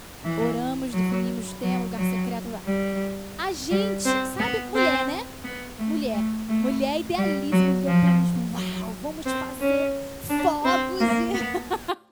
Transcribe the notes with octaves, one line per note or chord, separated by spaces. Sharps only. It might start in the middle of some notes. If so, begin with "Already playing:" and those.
E3
F#3
F#3
F#3
G3
G3
C4
B3
C4
B3
A3
A3
A3
G3
F#3
F3
F#3
C4
C#4
D4
C4
A#3
B3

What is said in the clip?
Oramos, definimos tema, lugar secreto. A gente, sabe, mulher, né? Mulher. Mulher idealiza, mulher planeja. Uau, vamos fazer fogos e.